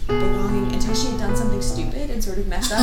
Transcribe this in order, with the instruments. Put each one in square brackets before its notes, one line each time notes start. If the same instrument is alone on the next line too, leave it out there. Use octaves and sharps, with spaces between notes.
[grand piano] B2 G#4
B2
B2 A4
B2 B4
A2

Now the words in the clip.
belonging until she had done something stupid and sort of messed up.